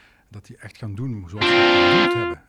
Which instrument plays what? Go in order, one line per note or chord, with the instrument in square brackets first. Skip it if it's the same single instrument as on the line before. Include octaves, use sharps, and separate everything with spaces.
[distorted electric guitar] C4 D4 [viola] F4